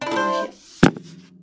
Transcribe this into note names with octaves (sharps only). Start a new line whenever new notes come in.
D4 E4 A4 C5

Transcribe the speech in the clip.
Ah, hier.